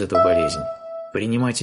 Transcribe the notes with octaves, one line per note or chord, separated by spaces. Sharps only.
E5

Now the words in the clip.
эту болезнь принимать